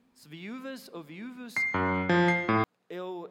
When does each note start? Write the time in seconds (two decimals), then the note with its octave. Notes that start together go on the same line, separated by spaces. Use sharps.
1.57 C7
1.74 F#2
2.09 F3
2.28 C7
2.49 A2